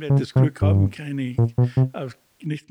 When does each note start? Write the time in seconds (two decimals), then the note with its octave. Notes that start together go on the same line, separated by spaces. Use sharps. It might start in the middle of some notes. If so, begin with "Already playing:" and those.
0.10 C#3
0.36 C3
0.62 G2
1.38 A#2
1.58 B2
1.77 C3